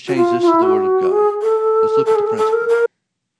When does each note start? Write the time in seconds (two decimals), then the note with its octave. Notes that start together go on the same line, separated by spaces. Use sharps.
0.08 F#4
0.15 F4
0.42 F4
0.48 E4
0.63 F#4
1.11 G#4
1.42 A4
2.06 A4
2.16 G#4
2.27 A4
2.37 A4
2.53 A#4
2.69 A#4